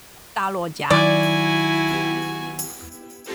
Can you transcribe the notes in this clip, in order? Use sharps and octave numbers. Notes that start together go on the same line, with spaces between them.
D#3 F#3 E4 F#4 D5 G#5